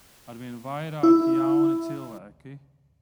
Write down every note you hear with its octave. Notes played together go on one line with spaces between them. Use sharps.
E4